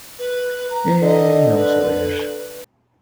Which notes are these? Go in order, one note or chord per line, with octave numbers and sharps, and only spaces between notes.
B4
A#5
D3 D#5
B4